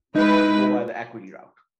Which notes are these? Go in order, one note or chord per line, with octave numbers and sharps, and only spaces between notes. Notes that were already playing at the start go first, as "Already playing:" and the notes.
G#3 D#4 E4 B4